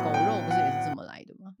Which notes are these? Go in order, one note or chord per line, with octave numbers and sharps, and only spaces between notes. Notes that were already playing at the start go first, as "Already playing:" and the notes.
Already playing: A2 F#3 B3 F#5
G5
F#5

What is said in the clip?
狗肉不是也是这么来的吗？